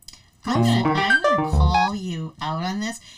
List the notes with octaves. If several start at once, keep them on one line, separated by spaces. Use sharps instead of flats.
A#2
D#3
G4
G6
D5
D#3
D2
G#5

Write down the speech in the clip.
go I'm gonna, for it. I'm going to call you out on this